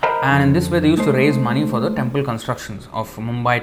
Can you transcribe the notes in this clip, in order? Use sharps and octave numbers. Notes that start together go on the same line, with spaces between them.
A#4 C5 D#5 F#5 A#5 B5
F2 D3
G#3 A3 C5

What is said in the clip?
And in this way, they used to raise money for the temple constructions of Mumbai